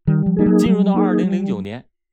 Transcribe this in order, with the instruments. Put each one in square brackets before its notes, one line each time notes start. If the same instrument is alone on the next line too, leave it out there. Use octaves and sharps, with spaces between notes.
[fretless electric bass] D#3 [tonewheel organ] G3
[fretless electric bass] F3
[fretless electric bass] G3 [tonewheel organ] A#3 D#4 G#4
[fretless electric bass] F#3
[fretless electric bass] F#3 [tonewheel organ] G3
[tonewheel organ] A#3 D#4 G#4
G3